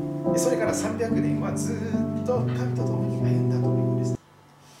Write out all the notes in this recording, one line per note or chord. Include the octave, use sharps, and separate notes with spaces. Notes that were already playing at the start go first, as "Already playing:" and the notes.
Already playing: D3 F3 C4 E4
F3 C4 E4
G2
D3 A3
G2
D3 A3
B2
G3 C4 E4
B2
G3 C4 E4